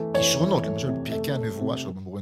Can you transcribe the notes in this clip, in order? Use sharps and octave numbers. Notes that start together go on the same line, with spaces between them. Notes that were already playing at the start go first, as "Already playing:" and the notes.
Already playing: E3 A3
E3 C#5
E3
A3
C3
A3
A3
C3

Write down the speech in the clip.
כישרונות, למשל בפרקי הנבואה שלו במורה